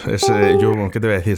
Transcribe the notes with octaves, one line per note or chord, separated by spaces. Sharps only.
G4
G#4
G4